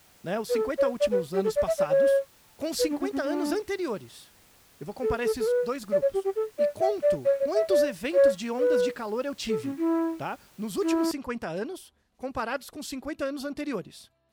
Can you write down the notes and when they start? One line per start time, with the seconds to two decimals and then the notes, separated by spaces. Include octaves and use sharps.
0.49 B4
0.56 A4
0.78 C#5
1.00 D5
1.11 B4
1.34 G4
1.44 A4
1.56 D5
1.67 E5
1.78 D5
1.90 C#5
2.79 B4
2.90 D4
3.01 C#4
3.13 C#4
3.24 D4
5.03 A4
5.25 A4
5.40 A4
5.47 B4
5.92 D5
6.02 C#5
6.14 G4
6.25 G4
6.36 A4
6.59 D5
6.80 E5
7.03 D5
7.25 C#5
7.40 C#5
7.54 E5
7.70 D5
8.14 C#5
8.59 B4
9.49 A4
9.63 C#4
9.78 E4
10.82 E4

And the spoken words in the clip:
né, os 50 últimos anos passados, com os 50 anos anteriores. Eu vou comparar esses dois grupos. E conto quantos eventos de ondas de calor eu tive, tá? Nos últimos 50 anos, comparados com os 50 anos anteriores,